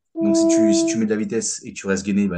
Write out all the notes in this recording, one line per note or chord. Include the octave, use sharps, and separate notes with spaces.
E4